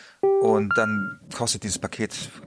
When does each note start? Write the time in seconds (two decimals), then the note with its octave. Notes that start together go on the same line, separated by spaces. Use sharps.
0.23 G4
0.71 F6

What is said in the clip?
Und dann kostet dieses Paket,